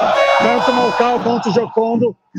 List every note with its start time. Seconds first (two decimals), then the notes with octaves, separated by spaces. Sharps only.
0.13 C#5
0.60 B4